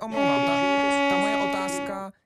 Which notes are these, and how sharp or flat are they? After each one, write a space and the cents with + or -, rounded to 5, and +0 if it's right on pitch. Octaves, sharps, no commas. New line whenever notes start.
C#4 +25